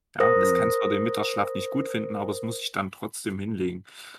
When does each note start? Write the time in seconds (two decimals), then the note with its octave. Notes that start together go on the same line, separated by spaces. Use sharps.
0.20 A#4 C5 D#6 A#6